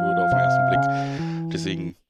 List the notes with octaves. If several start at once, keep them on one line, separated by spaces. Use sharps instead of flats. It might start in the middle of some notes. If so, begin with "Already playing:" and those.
Already playing: F3 F5
C3
C#3
E3